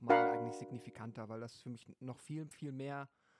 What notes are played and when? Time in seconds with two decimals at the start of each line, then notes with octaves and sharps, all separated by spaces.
0.09 D4 F#4 A#4 F5 F#5 B5